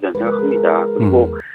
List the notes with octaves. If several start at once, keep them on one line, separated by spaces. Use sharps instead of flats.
C#3 F3 G#3 B4
A#4
G#4
A#4